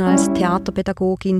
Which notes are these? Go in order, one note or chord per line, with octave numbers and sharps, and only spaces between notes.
G3 C#4 E4